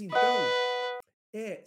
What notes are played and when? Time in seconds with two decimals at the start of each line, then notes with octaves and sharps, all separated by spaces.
0.12 B4 D#5 F#5